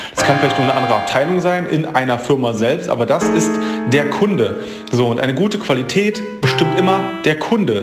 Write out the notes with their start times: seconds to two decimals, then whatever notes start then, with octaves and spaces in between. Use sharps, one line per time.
0.18 A1 D#4 C5 F5 G5
3.21 A3 D#4 G#4
5.72 A#3
6.13 B4
6.43 C3 F3
6.63 E4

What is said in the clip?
Es kann vielleicht nur eine andere Abteilung sein in einer Firma selbst, aber das ist der Kunde. So, und eine gute Qualität bestimmt immer der Kunde.